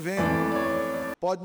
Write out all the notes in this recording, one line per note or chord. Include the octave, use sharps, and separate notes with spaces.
F2 E3 A3 D5
D5
C#5
D5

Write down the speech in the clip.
vem pode